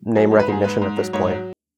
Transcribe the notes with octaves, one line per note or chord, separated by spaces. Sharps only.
F#3 G#4
G#2
B4
G#2 G#4
G#2 B4
G#2
F#3
G#2 C#5
F#3